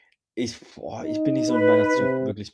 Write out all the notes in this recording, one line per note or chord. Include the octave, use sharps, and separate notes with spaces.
D#4
B4
C3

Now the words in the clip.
ich, boah, ich bin nicht so ein Weihnachtstyp, wirklich.